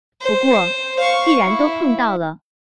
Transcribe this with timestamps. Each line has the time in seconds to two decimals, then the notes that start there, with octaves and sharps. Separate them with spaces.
0.21 C5
0.99 F5 C#6
1.45 E4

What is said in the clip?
不过既然都碰到了，